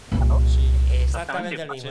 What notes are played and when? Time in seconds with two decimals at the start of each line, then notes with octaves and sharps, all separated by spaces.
0.12 C2 A#2